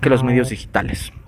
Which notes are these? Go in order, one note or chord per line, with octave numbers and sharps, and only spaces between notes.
C3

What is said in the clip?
que los medios digitales.